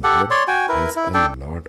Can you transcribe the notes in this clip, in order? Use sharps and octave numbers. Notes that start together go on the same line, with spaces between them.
G4 A4 F#5
C#5 D5 C6
F#4 G5 G#5
E4 A#4 B4
E4
D4 A4 G5